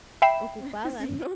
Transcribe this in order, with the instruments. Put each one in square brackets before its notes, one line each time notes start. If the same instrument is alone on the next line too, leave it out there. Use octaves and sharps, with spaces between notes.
[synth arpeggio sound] E5 G5 B5 C7 E7